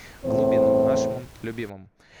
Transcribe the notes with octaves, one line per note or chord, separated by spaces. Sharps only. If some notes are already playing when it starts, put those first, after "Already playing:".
E2 A2 C4 C5